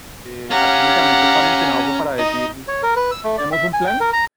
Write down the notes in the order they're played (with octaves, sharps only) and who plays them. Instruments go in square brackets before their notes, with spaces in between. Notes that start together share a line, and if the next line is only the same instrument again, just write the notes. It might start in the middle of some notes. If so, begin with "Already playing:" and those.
[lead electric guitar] C#4 [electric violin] G4 F#5 [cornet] F5 [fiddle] A#5
[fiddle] D#4 [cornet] D#5
[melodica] C#5
A#4
B4
E6
A3
D5
E5
G#5
G5
A#4
A#5